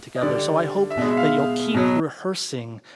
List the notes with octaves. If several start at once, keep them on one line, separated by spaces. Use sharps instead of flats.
D#5
D3 G3 D5
E5
B2 G#3 D#5
E5
F5
B2 F#3